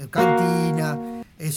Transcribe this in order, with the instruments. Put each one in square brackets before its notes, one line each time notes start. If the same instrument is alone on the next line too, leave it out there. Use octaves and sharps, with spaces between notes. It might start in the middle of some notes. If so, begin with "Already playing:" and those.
[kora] A#3 F#4 F5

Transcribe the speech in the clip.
cantina, es